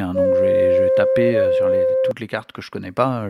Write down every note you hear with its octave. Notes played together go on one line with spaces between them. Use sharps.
C#5
C5
C#5
C5